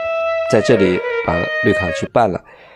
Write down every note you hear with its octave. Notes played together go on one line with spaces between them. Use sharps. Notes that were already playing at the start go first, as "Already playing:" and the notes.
Already playing: E5
D#5
C#5
A#4
B4
A#4
B4
A#4
D#5
C#5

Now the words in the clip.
在这里把绿卡去办了，